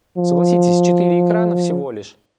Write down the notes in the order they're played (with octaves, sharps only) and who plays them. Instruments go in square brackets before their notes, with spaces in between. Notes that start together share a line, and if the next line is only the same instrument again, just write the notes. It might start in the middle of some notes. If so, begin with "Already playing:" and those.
[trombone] F3